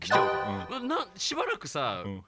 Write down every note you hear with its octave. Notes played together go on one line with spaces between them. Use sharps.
G4 B4 C5 D#5 F#5 A5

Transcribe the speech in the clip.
来ちゃうじゃん、うん。なしばらくさ、うん。